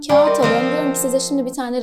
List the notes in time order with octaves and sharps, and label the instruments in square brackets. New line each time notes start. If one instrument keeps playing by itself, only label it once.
[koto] G3 [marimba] D5
[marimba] A#4 D#5 C6
[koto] F3 C4 C5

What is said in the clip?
kağıt alıyorum. Diyorum ki size şimdi bir tane